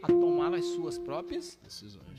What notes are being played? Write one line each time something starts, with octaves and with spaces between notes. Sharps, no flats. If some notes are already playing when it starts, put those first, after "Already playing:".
F4